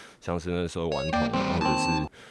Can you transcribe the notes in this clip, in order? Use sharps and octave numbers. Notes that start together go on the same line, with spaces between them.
C#5
A#3 D5 G5
E2 G3 C4
D#2 C4 A5